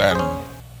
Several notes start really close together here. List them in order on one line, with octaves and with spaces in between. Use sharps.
G#4 C5 C#4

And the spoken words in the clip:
and